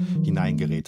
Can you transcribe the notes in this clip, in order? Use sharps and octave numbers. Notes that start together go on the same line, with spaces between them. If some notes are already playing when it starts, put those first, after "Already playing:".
Already playing: F3 F#3
D#3
A3